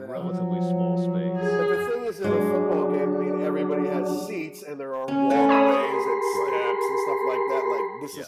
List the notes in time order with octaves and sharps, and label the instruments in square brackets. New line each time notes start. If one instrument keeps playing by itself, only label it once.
[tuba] F3 [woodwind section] F#3
[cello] G#4
[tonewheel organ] F#3 D4 [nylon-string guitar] G#3
[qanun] C#4
A3 C#4 B4
[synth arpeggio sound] C#5 B5 D#6
[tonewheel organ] G4 G#4 A#4 B5 C6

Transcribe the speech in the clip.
relatively small space." But the thing is, at a football game, I mean, everybody has seats and there are walkways and steps and stuff like that. Like, this is